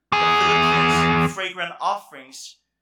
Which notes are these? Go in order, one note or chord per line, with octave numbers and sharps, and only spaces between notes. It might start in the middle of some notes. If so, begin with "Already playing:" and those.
E2 G#4